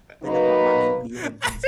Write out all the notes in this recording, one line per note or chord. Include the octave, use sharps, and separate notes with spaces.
F#3 A#3 B3 D#4 F#4 B4